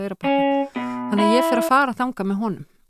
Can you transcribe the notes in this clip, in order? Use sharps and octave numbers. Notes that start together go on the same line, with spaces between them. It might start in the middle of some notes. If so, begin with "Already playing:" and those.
C#4
B2
E4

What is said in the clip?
á Eirabakka þannig að ég fyrir að fara þanga með honum.